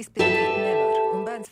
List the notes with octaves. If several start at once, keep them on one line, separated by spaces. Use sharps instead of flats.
G4 A4 B4 E5 A5